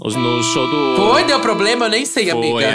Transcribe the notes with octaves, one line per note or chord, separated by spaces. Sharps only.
E4 D6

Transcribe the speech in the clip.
No show do. Foi, deu problema? Eu nem sei, Foi, amiga.